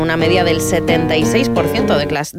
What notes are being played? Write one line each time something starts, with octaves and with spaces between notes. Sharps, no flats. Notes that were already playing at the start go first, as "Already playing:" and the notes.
Already playing: B2
G2 D#3
B2 B3
A#2 A#3
F#2 D3
G#3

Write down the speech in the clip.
una media del 76% de,